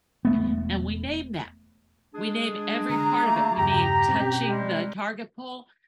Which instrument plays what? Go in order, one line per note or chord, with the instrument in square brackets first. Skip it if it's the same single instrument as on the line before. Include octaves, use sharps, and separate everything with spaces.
[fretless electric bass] E1 A3 B3
[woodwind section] G#3 D4 G#4
[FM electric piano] D3 [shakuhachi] A#5
[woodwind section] A3 A#3 [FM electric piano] E6
[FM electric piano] E2 G2 C#3 [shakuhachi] G4 [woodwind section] A#5
[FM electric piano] B2 C4 C#4
[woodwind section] G3 G#3